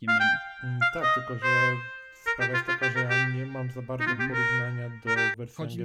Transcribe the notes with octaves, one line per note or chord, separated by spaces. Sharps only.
F5
G5
F5
D#5
C5
A#4
G4
F4
F4
G4
A#4
G4
D#4
F4
G4
A#4
A#4
G4